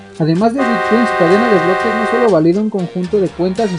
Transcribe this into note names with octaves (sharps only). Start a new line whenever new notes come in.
F#4 G4 C5 D#5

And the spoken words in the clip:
Además de Bitcoin, su cadena de bloques no solo valida un conjunto de cuentas y